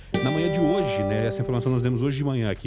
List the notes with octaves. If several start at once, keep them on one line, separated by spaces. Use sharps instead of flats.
G3 G4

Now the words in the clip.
na manhã de hoje, né? Essa informação nós demos hoje de manhã aqui.